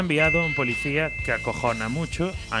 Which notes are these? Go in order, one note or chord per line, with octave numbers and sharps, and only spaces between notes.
C7 E7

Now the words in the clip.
enviado a un policía que acojona mucho a